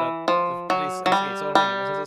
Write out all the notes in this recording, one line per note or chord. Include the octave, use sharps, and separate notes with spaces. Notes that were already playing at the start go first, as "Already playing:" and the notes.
Already playing: E3
F3
F#3
F#3
G3
G3